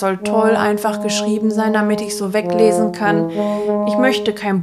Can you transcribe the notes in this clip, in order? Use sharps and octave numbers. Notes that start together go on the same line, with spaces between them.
G#3
G#3
G#3
F3
E3
G#3
G#3